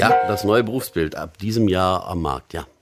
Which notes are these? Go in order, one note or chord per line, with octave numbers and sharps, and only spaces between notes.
A#4 C5 F#5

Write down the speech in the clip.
Ja, das neue Berufsbild ab diesem Jahr am Markt, ja.